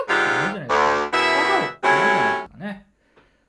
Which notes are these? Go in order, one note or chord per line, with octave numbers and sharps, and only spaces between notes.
G#2 D3 F3 D#4 F4 G4
D2
F#2 B2 E4 G#4 E5
C3 F#3 G#3 A3 C#4 E4